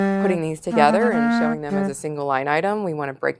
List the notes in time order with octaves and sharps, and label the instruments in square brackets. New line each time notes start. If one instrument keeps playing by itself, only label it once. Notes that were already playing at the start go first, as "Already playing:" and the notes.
Already playing: [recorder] G3
A#3
A3
A3
A3
A#3
G3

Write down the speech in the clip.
putting these together and showing them as a single line item, we want to break